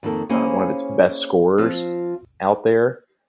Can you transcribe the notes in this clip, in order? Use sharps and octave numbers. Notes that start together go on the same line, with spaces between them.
F2 D#3 A#3 A4
A#3 C#4 E4 G#4 C5 F5
F3 C4 F4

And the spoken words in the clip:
uh, one of its best scorers out there